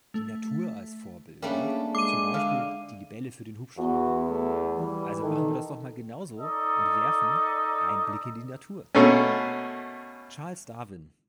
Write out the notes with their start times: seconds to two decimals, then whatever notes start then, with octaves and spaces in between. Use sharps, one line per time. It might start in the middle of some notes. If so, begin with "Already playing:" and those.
0.14 A3
1.42 G3 A3 A#3 C#4 D4 G#4
1.95 G#3 D6 D#7
2.34 D3 F5
3.78 E2 B3 F#4
4.30 A3
4.77 E3 G3
5.22 D#3 A4
6.40 D#4 A4 D5 D#5
8.95 B2 A3 A#3 C#4